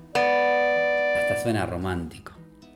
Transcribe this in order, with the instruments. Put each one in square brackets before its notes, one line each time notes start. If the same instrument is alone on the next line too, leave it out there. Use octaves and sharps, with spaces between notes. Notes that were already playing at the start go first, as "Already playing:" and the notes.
[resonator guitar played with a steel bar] B3 [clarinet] D5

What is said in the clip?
Hasta suena romántico,